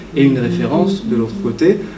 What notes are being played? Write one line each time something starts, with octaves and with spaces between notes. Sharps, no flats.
E3
F3
G3
A3
G3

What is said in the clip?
et une référence de l'autre côté